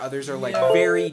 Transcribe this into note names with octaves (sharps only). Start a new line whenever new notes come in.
E5
C5
A4